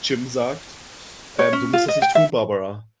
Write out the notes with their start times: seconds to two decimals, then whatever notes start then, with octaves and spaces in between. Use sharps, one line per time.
1.39 C#5
1.53 C#4
1.73 F4
1.88 D#5
2.02 G5
2.15 E5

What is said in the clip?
Jim sagt, ähm, du musst das nicht tun, Barbara.